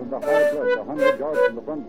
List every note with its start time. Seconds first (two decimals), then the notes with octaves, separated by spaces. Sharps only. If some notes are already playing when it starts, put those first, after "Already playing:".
0.22 D#5
0.25 A4 D5
0.62 B4
0.98 C5 C#5
1.35 B4 C#5